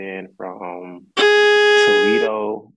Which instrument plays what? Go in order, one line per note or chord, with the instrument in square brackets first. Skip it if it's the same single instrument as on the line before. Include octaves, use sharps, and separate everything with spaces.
[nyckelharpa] G#4